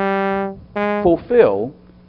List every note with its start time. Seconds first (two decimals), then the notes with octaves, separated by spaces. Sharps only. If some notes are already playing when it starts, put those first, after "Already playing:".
Already playing: G3
0.76 G#3